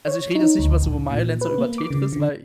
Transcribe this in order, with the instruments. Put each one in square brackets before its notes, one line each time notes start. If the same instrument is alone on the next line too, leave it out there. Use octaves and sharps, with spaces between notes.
[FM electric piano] C#5
D#4
D2
A#1
A#2
B4
A#3
D6
C#3
D3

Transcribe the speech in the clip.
also ich rede jetzt nicht über Super Mario Land, so über Tetris, weil